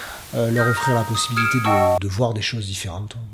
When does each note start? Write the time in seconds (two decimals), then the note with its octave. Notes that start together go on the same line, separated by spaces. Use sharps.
0.56 D#6 F6 G6 A#6
0.77 A#5 A#6
1.15 D#6
1.36 D#6 F6 G#6 C#7 D7 E7
1.64 D#5 F#5 G5 A5 C#6 E6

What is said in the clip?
euh, leur offrir la possibilité de, de voir des choses différentes.